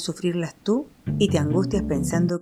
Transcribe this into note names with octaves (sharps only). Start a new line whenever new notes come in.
G1 D3 A3
F#2 C#3
B2 A#3 C4 C#4
C2 A3 D4
D2 C#3 F3 B3
B2 F3 G3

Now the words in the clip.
sufrirlas tú y te angustias pensando